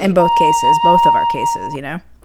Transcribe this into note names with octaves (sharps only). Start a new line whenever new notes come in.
A#5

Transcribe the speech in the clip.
In both cases, both of our cases, you know.